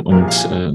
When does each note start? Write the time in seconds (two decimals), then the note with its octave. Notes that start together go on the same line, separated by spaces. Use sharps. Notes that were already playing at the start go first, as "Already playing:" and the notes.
0.10 C2 A#2 F3 A#4
0.20 G#4
0.28 F5
0.37 G#5